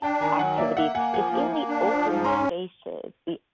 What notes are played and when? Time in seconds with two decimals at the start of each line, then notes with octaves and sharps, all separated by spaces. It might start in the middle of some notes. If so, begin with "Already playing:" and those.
0.02 D4 G5 A5
0.21 D#3 G#5 A#5
0.39 F#3 F#5 G#5
0.57 A#3 D5 E5
0.77 A#3 E5 F#5
0.94 A#3 F#5 G#5
1.13 F3 F#5 G#5
1.32 A#3
1.51 A#3
1.68 D4
1.87 F3
2.06 G#2
2.24 C#4 A#5 C6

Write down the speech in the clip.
activities. It's in the open spaces, the